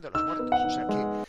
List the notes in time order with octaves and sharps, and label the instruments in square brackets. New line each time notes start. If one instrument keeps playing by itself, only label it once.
[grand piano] D#4 E6
B3
F#5
D#4
G#3